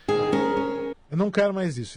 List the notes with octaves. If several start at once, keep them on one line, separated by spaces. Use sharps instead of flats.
D#3 G#4
C#4 A#4
C#4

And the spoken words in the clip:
Ah, Eu não quero mais isso.